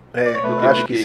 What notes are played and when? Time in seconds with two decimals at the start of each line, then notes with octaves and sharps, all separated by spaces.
0.25 D5
0.34 C#5
0.43 A3 B4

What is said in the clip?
É, Do eu que acho que Piquet.